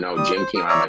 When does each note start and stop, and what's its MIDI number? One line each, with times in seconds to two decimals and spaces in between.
0.17 0.32 55
0.17 0.32 87
0.36 0.49 72
0.56 0.64 70
0.56 0.64 87
0.69 0.84 73
0.69 0.84 74
0.69 0.84 76
0.69 0.84 82